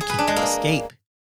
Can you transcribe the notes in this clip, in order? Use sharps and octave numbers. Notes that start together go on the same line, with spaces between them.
G#4
B4
D4
G#3
A#3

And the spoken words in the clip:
king to escape.